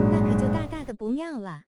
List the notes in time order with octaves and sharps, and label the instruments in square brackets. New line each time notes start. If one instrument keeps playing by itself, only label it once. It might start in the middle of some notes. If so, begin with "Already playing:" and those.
Already playing: [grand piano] A#1 G#2 F#3